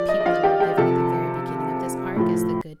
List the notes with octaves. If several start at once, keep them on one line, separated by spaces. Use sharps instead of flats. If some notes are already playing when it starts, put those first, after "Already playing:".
Already playing: F3 D5
D#5
D#5
F4 F5
G4 G5
G4 G5
C3 F3 A4 A5
A2 F3